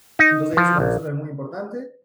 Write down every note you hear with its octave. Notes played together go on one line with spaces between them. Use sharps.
D#4
F3
A#1